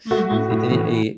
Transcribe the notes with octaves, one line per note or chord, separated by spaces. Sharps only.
A3 F#4
A2
A2
E3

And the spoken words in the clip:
Mm-hmm. Et